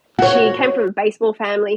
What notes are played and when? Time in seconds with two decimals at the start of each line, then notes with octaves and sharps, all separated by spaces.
0.19 F#4 C#5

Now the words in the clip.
She came from a baseball family.